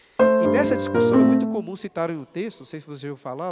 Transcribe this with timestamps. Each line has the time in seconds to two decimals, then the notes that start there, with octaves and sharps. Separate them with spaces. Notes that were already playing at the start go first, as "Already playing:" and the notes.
0.19 A3 C5
0.44 G2
0.70 G2
0.94 A#2 A#4
1.13 C4
1.20 A3